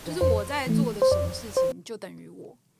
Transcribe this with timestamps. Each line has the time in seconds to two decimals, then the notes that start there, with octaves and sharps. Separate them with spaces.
0.21 F2 C5
0.67 E3 A3
1.02 C5
1.12 F2 D5
1.57 C5